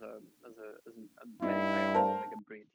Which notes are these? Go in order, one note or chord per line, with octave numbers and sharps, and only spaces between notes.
G2 D#4 E4
A#4 C5 F5 A5